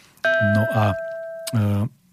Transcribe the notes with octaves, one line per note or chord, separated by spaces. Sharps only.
E5 G6